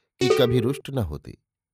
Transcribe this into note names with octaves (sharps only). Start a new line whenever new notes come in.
F#4
G4 A4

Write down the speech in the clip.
कि कभी रुष्ट न होती।